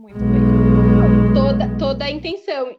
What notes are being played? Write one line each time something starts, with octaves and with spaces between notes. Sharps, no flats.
B1 G#3